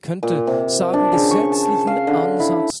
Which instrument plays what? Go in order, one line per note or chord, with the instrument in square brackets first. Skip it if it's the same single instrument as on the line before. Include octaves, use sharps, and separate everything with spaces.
[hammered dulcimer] A#2
C3
D4
C#3
C#6
A5
F5
D3
E4